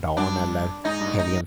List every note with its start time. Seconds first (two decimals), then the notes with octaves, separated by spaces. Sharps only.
0.17 G2 D4
0.84 G#2 D#4
1.01 G2
1.07 G#2
1.18 D#4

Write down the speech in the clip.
dagen eller helgen